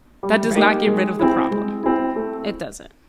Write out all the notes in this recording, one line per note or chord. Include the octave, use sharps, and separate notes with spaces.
G3
A#3 D#4 G4
G#3
C4 E4
G#3
C4 E4
A3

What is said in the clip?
That does Right. not get rid of the problem, It doesn't.